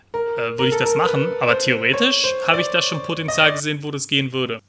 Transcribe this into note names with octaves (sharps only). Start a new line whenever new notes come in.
A#4
A#4
A4
A#4
B4
C5
C#5
C5
D5
D#5
D5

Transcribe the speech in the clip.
äh, würde ich das machen. Aber theoretisch habe ich da schon Potenzial gesehen, wo das gehen würde.